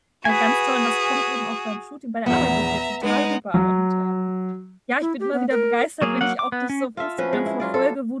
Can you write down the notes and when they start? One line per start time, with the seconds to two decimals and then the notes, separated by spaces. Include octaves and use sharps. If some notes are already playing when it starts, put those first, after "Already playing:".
0.25 F#4 G#4 B4 G#5
2.26 A#1 E2 B3 E5 A#5
3.03 G#3 D#4 B4 F#5
3.54 F#3
5.01 E4
5.20 G4
5.33 B3
5.50 A#4
6.02 F#3 A#3 G#4
6.21 F#3 A#3 F#5
6.39 D6
6.52 B3
6.70 C#4
6.97 F4 A4 E5 F5
7.18 F3 C#4 F#4 B4
7.33 G#3
7.46 E4
7.60 F#3 F4 D5
7.74 A4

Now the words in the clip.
äh, ganz toll und das kommt eben auch beim Shooting, bei der Arbeit mit dir total rüber. Und ähm, ja, ich bin immer wieder begeistert, wenn ich auch dich so auf Instagram verfolge, wo